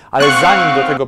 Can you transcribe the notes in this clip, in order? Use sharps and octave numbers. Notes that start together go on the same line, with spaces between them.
C4 F5 F#5 C#6 F#6